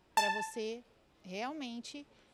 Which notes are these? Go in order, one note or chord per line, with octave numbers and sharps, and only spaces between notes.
A5